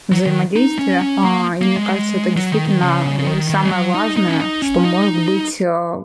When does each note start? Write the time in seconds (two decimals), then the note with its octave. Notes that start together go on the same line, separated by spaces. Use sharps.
0.12 F#3
0.27 D#3
0.56 D#4
0.79 C#4
1.01 C#4
1.24 A#3
1.62 A#3
1.77 G#3
2.37 F#3
2.52 D#3
2.67 D#3
2.83 C#3
3.19 C#3
3.27 D#3
3.50 D#3
3.64 G#3
3.72 F#3
3.94 D#4
4.17 D#4
4.28 C#4
4.40 D#4
4.62 C#4
4.84 D#4